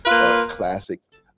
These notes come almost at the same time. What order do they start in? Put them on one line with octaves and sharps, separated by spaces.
B4 F4 A#3